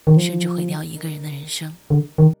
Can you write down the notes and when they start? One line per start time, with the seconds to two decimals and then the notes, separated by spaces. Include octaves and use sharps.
0.07 D#3
0.17 F3
1.90 D3
2.18 D#3